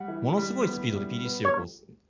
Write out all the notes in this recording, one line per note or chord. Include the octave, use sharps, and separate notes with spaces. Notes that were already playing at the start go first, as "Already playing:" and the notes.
Already playing: G3 F#5
E3
G3
B3
G3
B3
C#5